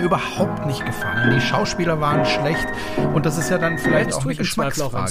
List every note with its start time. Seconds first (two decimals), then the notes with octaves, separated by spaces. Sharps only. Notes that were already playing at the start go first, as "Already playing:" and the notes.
Already playing: B2 G3 C4 G#6
0.36 A2 E3 G#3
0.81 A6
1.02 G6
1.17 G6
1.23 F2 C3 F3 A3 G#6
2.10 G#2 D#3 G3 C4 A6
2.54 A#6
2.97 G2 D3 F#3 A3 C4
3.41 A6
3.62 A#6
3.84 A#2 F3 G#3 C4 A#6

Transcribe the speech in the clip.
überhaupt nicht gefallen. Die Schauspieler waren schlecht und das ist ja dann vielleicht ja, auch eine Geschmacksfrage.